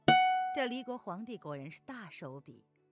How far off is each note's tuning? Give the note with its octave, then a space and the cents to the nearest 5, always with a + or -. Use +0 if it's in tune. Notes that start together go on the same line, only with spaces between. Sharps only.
F#5 +10